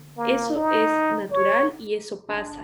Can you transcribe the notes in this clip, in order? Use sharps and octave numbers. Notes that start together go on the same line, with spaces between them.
A#3
D#4
C#5